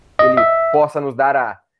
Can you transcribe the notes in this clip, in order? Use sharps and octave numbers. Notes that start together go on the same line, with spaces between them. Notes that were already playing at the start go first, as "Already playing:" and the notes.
D#5
E5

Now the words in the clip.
ele possa nos dar a,